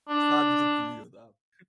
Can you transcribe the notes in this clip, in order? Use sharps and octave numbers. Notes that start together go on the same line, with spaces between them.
D4